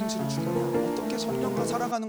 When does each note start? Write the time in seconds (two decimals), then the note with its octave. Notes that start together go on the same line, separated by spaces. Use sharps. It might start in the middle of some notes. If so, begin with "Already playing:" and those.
Already playing: A3
0.19 C#3
0.37 E3
0.46 F3
0.55 A#3
0.73 A#3 D4
1.01 A3
1.29 C3
1.43 G#3
1.56 E3 A3
1.69 A#3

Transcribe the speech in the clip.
행실을 죽이느냐? 어떻게 성령과 살아가는